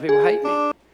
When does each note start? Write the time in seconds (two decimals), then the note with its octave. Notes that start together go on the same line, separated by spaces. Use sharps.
0.09 G#4
0.45 D4